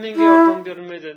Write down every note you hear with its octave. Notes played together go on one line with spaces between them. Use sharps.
E4